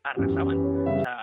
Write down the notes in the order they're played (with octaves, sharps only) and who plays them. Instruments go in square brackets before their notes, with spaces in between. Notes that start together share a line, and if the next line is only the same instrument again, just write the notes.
[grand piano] F#2 E3 B3 G4
B4
C#5
B4
C#3 G3 B3 E5